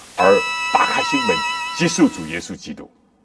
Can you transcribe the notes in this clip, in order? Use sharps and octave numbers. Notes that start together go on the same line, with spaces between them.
B5 E6